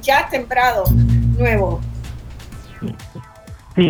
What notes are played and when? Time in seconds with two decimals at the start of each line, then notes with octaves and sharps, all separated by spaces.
0.86 B1 A#2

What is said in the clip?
ya sembrados nuevos. Sí,